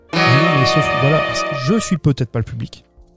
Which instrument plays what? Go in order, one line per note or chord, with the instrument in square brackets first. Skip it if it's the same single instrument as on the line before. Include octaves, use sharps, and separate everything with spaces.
[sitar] E3 F#3 [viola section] D5 D#5